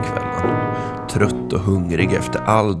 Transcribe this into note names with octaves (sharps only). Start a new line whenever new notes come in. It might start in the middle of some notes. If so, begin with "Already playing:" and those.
Already playing: A#1 G#2 D#3 B3
A#1 G#2 D#3
B1 B2 F#3
B1 B2 F#3 D#4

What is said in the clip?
kvällen, trött och hungrig efter all